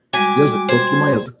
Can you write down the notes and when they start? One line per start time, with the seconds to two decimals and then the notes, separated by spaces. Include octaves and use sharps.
0.13 G3 G#3 F#4 G#5 D6
0.68 C5 G#6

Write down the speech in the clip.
Yazık topluma yazık.